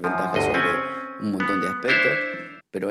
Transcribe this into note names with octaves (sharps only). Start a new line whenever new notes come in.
F#2 F3
G1 D2 D#5
C4 C#4 G#5
B3
D4 E4 C5 C#5 E5